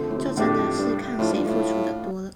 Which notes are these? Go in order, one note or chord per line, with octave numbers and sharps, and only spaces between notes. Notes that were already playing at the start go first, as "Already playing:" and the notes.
Already playing: D3 F3 A3 C4
A2
C3
A2
F2 A2 A3 D4 G4
F2
G2
A2 F3 D4 F4
G2
A2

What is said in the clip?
就真的是看谁付出的多了。